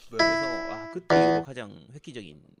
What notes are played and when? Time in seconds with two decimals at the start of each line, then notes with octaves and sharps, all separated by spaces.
0.19 E4
1.10 E2